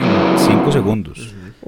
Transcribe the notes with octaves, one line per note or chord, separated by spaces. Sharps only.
F#2 C#3 F#3 B3 E4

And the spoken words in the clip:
en 5 segundos.